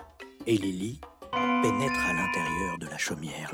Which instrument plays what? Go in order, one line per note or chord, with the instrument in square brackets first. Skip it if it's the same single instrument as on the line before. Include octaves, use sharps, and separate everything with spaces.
[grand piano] B3 F5 [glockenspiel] C6 D7
[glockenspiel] A6 D#7
B5 D7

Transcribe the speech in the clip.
Et Lily pénètre à l'intérieur de la chaumière.